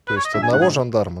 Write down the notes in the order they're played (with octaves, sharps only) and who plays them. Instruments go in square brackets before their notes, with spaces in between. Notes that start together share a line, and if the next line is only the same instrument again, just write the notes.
[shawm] B4
C#5
D#5
[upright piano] A#1 [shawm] E5
[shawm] G#5
[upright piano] G#2 [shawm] F#5
[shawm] G#4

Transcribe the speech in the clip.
то есть одного жандарма